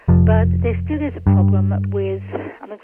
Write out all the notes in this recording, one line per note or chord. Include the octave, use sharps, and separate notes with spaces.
F1 F3
G2